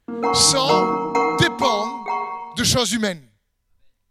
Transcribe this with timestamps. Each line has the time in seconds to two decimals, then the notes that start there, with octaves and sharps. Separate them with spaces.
0.08 A#3
0.23 C#4 A#4 F#5 A#5 C#6
0.46 D#3
0.65 D#3
0.69 F#3 A#4 F#5 A#5 C#6
0.81 A#3
0.92 C#4
1.03 D#4
1.15 C#4 A#4 F#5 A#5 C#6
1.37 A#3
1.61 G#4 F#5 A#5 C#6
2.06 G#4 F#5 A#5 C#6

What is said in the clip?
sans dépendre de choses humaines.